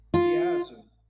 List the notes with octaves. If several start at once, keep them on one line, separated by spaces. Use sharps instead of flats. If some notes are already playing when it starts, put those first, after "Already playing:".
F4